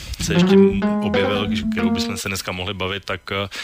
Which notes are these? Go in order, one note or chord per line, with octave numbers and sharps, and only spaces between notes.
D#3
E3
F3
F#3
G3
G3
G#3
B3
C4
B3
A3
A3
A#3